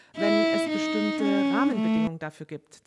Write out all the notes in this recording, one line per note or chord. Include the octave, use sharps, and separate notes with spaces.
E4
D#4
C#4
A3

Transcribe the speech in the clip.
wenn es bestimmte Rahmenbedingungen dafür gibt.